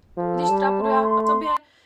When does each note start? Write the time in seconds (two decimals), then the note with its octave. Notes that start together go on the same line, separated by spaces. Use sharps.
0.16 F3 A4
0.38 A5
0.49 G3
0.59 A5
0.81 A3 C6
1.02 C6
1.24 C6